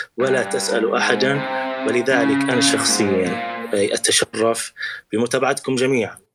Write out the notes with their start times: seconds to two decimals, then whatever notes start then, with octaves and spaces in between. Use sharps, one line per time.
0.21 G2
0.97 G#2
1.36 C3
2.12 C#3
2.50 C#3
2.69 A#2
2.88 G#2
3.26 A#2